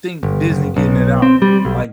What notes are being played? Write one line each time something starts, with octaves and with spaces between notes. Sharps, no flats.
G1
F#1
B1
C4
G3
B1